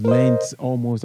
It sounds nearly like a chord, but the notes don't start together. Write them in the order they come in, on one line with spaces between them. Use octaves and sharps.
A#4 C5 D#5